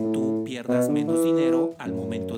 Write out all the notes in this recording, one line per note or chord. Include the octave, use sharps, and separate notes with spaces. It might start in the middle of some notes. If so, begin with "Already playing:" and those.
Already playing: A2
B2
D3
E3
F#2